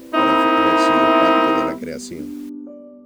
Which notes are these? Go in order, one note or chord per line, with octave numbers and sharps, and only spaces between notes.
A#3 C4 D#4 E4